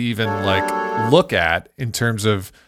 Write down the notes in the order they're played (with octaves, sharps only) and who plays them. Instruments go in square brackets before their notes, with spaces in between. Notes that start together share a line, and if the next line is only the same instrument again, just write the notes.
[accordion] F#3 G3 A#3 D4 A4 C#5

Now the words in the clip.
even like look at in terms of